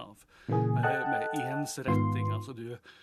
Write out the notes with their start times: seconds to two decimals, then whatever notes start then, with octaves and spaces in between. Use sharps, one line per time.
0.49 A#2 C#3 E3 A#3 G#4
0.83 A4 D#5 F#5 G5 A5 F#6
1.87 G#2 D#3 B3 F4 C6